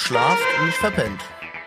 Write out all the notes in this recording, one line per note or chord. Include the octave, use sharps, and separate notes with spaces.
A#4
C5